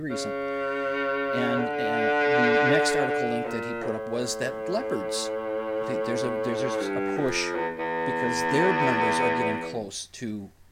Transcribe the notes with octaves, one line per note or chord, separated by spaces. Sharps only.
C#3
D3
D3
A#2
A2
G2
F2
E2
E2